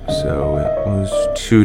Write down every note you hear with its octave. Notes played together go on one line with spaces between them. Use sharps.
D2 C#3 F#3 A3 D#5
D#5
E5
D#5
C#5
D5